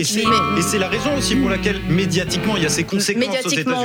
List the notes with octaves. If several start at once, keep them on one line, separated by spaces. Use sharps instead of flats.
F2 D3 E3 G#4 F5 C#6 D6 E6
G1 C#3 G4 C5
A#1 A2 F#3
G#1 G#2 E3
G1 C2 F#2 C#3 E3 F3 A3